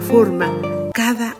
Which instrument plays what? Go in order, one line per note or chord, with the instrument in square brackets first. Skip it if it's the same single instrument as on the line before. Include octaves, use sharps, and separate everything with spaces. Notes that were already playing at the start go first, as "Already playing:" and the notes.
Already playing: [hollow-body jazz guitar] G#2 F3 G#3
C4
G2 D3 F3 A#4
D5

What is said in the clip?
forma cada